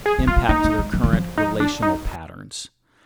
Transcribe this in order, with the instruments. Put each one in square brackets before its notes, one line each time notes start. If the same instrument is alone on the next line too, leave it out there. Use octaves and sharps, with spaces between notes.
[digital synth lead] G#4
[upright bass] A#3
[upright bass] G#3 [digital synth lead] F4
[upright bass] A#3 [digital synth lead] D#4
[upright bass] A#3
G#3
F3
D#3
F3
[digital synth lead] D#4
D4
D#4